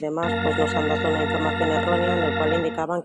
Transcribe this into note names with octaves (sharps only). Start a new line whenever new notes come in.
F#2 A#3 F5 A5 A#6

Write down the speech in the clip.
demás, pues nos han dado una información errónea en el cual indicaban